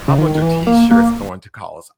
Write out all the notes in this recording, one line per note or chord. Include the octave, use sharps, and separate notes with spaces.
C#3
D#3
D#3
E3
A#3
A#3